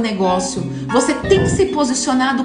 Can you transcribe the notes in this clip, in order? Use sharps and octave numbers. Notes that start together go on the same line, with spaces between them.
G5 G#5
C3
A5 A#5 C#6 F6 G#6
B1 E2 G4 D5 D#5 A#6
B1 E2 G2 D3 F4 A6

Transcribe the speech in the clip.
negócio? Você tem se posicionado